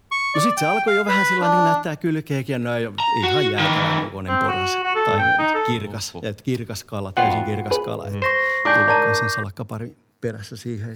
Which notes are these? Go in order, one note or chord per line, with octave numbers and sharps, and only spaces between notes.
C#6
D5
G5
F5
B4
D4
A#5
F#4
D#3 E3
C4
F#4
F#4
A4
G5
D#4
A4
B3 F4 F#4 F#5 G5 F#6 C7
G#4 B4
C5 C#6 A#6 C7
G#2 D4 E4 G#5 D6 G6
A#4 D5 A5 A#5 D#7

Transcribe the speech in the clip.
no sitten se alkoi jo vähän sillä niin näyttää kylkeäkin ja näin, ja ihan jäätävän kokoinen porsas tai kirkas, Oho. ja kirkas kala, täysin Wow. kirkas kala, että tullutkaan sen salakkapari perässä siihen.